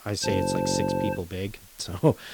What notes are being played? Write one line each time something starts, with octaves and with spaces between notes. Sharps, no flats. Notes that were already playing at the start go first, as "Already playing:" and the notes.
F#1 C5 A5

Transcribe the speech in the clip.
I say it's like six people big, so